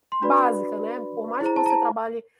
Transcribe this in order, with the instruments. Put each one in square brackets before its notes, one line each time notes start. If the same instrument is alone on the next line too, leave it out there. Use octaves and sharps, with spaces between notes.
[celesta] C6
D4 F#4 B4 D5 B5
E4 G#4 C5 A#5
A5
A#5
A5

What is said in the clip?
básica, né? Por mais que você trabalhe